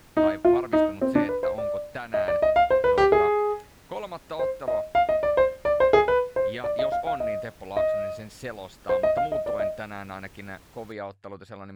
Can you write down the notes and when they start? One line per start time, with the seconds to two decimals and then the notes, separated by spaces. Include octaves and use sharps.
0.17 D#4
0.45 F4
0.73 D#4
1.01 C4
1.15 D4
1.29 B4
1.43 C5
1.58 D5
2.14 D#5
2.28 D5
2.42 D#5
2.56 F5
2.70 C5
2.84 B4
2.98 G4
3.12 G#4
4.39 C5
4.68 D#5
4.95 F5
5.09 D#5
5.23 D5
5.37 C5
5.65 D5
5.80 C5
5.93 G#4
6.08 B4
6.36 C5
6.64 D5
6.79 D#5
6.92 F5
7.07 F5
7.20 D#5
7.77 D#5
8.89 C5
9.03 D#5
9.17 F5
9.32 D#5
9.46 D5
9.60 D#5